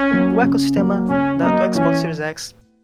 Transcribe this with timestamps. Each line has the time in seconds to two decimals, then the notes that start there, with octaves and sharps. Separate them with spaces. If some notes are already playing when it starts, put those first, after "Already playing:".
Already playing: C#4
0.11 F#3 A#3
0.43 C#3
0.77 F#3 A#3
1.09 C#3 C#4
1.42 F#3 A#3 D#4
1.75 E3 C#4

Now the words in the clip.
o ecossistema da, do Xbox Series X